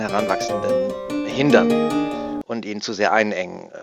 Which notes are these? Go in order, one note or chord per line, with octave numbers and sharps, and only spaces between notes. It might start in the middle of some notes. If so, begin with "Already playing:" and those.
G3
D5
F4
D5
G#2 C5
C4
G3
D4
D#2
A#3
D#3 G#4
D4
D#2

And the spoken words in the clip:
Heranwachsenden hindern und ihn zu sehr einengen.